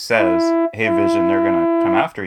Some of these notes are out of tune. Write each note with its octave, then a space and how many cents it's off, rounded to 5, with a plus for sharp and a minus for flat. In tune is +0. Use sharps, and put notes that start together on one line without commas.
E4 +15
E4 +25